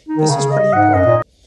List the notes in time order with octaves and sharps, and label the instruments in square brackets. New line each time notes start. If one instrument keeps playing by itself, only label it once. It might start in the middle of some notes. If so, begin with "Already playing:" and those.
[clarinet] D#4
[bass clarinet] D#3
[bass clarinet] C#3 [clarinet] G#4
[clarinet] D#5
[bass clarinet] G#2 [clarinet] F#5
[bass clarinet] F#2 [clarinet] D#5
[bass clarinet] A#2